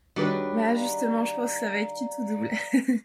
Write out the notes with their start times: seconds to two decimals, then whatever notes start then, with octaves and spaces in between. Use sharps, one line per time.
0.16 D#3 G3 D4 F#4 G#4 A4 B4 C#5
0.75 D5 F5 A#5